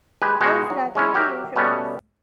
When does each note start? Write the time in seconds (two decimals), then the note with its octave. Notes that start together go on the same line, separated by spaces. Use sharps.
0.22 G#3 G4 B4 G#5
0.41 B2 G#3 F#4 G#4 G5
0.70 F#3
0.95 G#3 C#4 E4 C#5
1.14 F#3 G4 A#4 E5
1.56 B2 G3 A3 B3 C#4